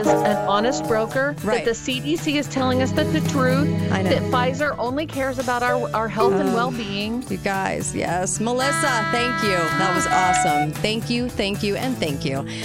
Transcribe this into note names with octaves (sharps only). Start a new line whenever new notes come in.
D#4 G#4 A#4 D5 F#5 G#5
G2 E3 G#4 D#5 B5 C#7
D5
G4
E4
F#5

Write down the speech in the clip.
is an honest broker, right. that the CDC is telling us that the truth, I know. that Pfizer only cares about our, our health oh, and well being. You guys, yes. Melissa, thank you. That was awesome. Thank you, thank you, and thank you.